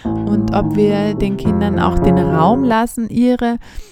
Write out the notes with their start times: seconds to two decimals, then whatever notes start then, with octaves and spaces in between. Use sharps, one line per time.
0.05 A1
0.32 A2
0.61 D#3
0.89 A3
1.17 C3
1.45 F2
1.73 F3
2.02 C#3
2.30 F#3